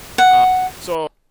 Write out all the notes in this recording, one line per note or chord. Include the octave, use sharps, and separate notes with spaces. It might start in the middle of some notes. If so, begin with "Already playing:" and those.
F#5